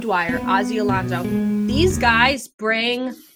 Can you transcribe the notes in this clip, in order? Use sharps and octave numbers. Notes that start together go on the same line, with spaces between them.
B3
B2
G#3
F1
D#2